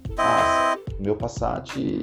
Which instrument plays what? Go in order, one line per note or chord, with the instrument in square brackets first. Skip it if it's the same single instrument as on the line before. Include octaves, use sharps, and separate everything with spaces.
[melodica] C4 E4 D#5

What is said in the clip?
Ah, meu Passat